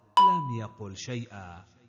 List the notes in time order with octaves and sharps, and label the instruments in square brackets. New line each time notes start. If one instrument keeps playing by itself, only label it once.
[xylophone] B5